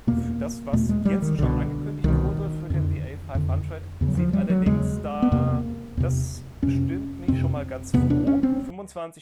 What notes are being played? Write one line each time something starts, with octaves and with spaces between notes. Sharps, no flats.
E2 B2 A#3
E2 B2 A3
G#3
G3
D#3
C2 B2 D3
C2 B2 D#3
F2 D3
F2 D3
E2 C#3
F#3
F3
G3
F#3
E2 C#3 G#3
B3
E2 C3 A#3
E2 C3
F2 C3 C#4
F2 C3 C4
E2 C3 B3
D4
C#4
C4